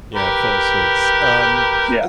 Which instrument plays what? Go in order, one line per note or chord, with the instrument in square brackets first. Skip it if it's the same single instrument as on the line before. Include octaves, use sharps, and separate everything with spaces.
[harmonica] G4 A#4 B4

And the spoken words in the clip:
Yeah, falsehoods. Um, Yeah.